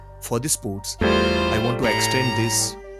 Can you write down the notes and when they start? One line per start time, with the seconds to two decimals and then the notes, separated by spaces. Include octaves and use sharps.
1.01 E2 G3 A3 F4 C5
1.84 A2 A#5